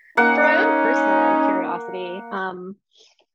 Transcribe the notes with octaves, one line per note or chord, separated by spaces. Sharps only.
A#3 C#4 D#4 F#5